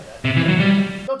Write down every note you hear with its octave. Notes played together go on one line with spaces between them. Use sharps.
C3
E3
F#3
G3